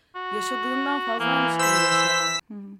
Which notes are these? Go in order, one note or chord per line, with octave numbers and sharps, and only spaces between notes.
F#4
E3 A#3
C5 E6 B6